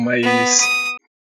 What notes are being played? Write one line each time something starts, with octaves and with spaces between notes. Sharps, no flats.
B3
D#6